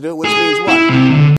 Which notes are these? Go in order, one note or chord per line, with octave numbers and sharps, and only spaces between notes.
G#4
E4
C3
D3